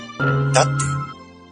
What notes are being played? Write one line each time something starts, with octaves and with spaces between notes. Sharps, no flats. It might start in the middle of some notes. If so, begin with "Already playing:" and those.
C#3 C4 G#4 B4 E6 F6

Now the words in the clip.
だって、